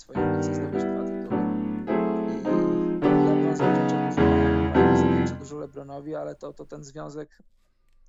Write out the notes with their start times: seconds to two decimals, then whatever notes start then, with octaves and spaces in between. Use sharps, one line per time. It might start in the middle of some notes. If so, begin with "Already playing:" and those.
0.15 G2 D#3 G3 B3
0.72 G3 B3 E4
1.30 A2 F#3 B3 D4
1.87 F#3 A3 C4 E4 G#4
2.45 F3 G#3 C4 D#4
3.02 D3 F#3 B3 D4 G4
3.59 C#3 F#3 B3 D#4 F#4
4.17 E2 C#3 E3 G#3
4.74 F2 C3 E3 G3 B3